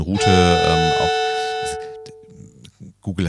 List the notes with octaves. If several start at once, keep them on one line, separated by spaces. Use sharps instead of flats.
A4 F#5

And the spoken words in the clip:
Route, ähm, auch es, Google